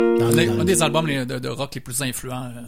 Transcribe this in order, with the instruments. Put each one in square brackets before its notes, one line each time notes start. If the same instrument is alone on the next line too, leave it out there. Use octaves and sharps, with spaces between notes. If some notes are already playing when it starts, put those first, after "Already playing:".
Already playing: [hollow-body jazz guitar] A#3 F4 A#4